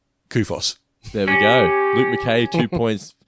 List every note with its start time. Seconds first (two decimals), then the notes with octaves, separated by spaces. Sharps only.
1.28 C#4 G4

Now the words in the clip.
Kufos. There we go. Luke McKay, two points.